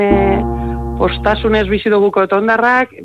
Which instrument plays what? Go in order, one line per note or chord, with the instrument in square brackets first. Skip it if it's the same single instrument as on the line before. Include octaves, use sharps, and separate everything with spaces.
[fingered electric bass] C2 [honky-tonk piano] A#2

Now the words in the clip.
e, postasunez bizi dugu kotondarrak,